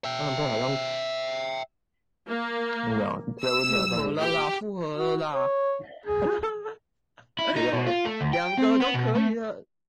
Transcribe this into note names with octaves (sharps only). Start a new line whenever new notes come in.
E5 G5
A#3
E6
G4
F#4
C#5
G#4
E4
D#4
B2
F4
A3
D2
G5
C4
B3
B2
A3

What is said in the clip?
他男朋友好像，你讲你在外面好像复合了啦，复合了啦，不要了，两个都可以的，